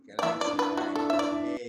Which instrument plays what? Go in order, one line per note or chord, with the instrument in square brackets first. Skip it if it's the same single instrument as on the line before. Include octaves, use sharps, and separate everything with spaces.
[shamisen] D5
[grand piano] E3 [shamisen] E5
[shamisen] D5
[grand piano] D4
[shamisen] B4
[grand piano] E4
[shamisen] F#4
[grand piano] D4 [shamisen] A4
[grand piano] D4 [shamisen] E5
[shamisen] D5
[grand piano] E4